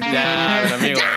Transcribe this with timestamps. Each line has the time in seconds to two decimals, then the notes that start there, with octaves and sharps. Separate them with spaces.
0.02 A#3
0.13 B3
0.25 E3
0.36 E3
0.48 G#3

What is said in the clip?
Ya, pero amigo,